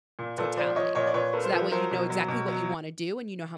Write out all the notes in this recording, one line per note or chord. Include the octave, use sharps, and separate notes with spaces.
A#2
A#2 A4 B4
F3 C5 D5
F3 C#5 D#5
A#2 C#5 D#5
D5
A#2 B4 C#5
A#3 A4 B4
C5
F3 A4 B4
F#3 A#4 C5
B2
F#3
B2
F#3